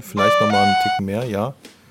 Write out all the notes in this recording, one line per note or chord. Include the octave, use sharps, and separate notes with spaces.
D5
F#5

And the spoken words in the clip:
Vielleicht nochmal einen Ticken mehr, ja.